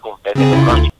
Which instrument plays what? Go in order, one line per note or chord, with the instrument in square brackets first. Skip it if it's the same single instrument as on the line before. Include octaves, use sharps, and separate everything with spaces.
[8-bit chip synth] C#3 C4 G#4
[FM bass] C#3 [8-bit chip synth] E4 F4
[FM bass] D2